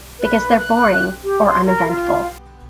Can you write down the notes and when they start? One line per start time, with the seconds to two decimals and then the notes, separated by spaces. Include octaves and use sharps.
0.20 B4
0.58 F#6
1.23 G4
1.47 C6
1.65 A#4
1.87 F4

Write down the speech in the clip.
because they're boring or uneventful.